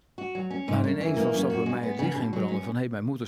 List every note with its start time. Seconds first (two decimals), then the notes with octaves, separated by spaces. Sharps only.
0.18 F#4
0.35 F#3
0.50 C#4
0.68 G#2
0.84 F#2
1.01 E3
1.17 A#3
1.34 F#2
1.50 F#4
1.66 G#3
1.83 B3
1.99 C#3
2.16 B2
2.33 F#3
2.48 C#4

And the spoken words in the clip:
Maar ineens was toch bij mij het licht ging branden van hé, hey, mijn moeder